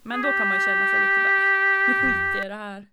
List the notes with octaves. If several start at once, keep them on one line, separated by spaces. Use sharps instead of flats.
G#4
G4